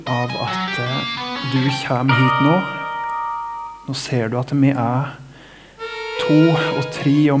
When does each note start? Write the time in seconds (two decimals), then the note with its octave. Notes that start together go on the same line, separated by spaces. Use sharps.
0.07 D#5
0.30 G#5
0.47 F#3
0.68 G4
0.86 A#3
1.17 B3
1.37 C#4
1.56 F3
1.69 G5
2.09 A#4 D5 D#5
5.80 A4 A#4 C#5
6.13 B4
6.58 D#3 D#4 G#5
6.95 F4 C#5